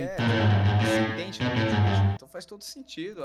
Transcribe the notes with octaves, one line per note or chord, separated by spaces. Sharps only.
A#2
A2
G#2
G2
G#2
A2
B2
A2
G#2
G2